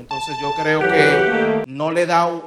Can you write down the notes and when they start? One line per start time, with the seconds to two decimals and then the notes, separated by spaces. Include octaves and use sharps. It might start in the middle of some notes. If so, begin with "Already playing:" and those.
0.11 A5
0.81 F#2 E3 F#3 G4 F#5
1.27 D#3 A3 A#3